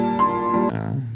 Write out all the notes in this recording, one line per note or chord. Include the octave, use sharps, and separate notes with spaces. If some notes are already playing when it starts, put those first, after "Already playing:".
Already playing: A#2 G3 A#3 A5
C6
A#2 G3